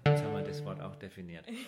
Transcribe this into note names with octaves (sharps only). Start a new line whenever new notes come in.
D3